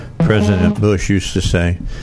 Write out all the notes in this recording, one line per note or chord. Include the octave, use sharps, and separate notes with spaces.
E3
A2
G#2
G#3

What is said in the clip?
President Bush used to say,